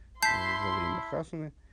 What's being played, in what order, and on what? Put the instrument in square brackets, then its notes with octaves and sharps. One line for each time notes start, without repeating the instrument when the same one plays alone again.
[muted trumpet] E4 [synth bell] A5 B6 [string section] C6 [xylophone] G6 C7